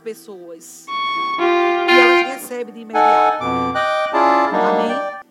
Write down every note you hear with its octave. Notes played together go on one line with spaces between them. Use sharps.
C#6
F4 G4
F4 G5
D#4 A4 F#5 G#5
F2 B2 D6
D#5 G5 D6 F#6
C#4 E4 F4 G#4 D5 A5
F#3 G3 A#3 D4 D#4
D5 G5